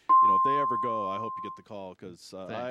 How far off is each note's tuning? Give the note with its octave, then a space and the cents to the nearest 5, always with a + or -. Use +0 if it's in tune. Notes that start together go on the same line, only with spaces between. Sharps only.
C6 +5